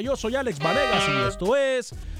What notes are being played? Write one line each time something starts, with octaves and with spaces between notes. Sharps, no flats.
G4 D#5
G3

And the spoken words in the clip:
Yo soy Alex Vanegas y esto es